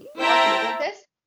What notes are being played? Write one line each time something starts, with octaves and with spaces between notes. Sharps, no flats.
E4 C5 E5 G5 A5 A#5